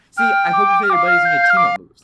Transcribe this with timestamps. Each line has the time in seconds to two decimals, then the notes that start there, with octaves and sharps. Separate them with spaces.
0.17 G5 F6
0.53 D6
0.83 F6
0.89 F5 G5 D6
1.08 F6
1.25 G6
1.43 G6
1.50 F6
1.57 D6